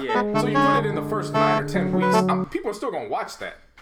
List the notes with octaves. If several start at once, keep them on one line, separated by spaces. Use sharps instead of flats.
A4
G#3 B3 B4
D3 A3 A4
C#4 D4 C#5
D3
D3
D3
D3 A3 A4
D3
F#3
F#3
B4
F#3 A3 A4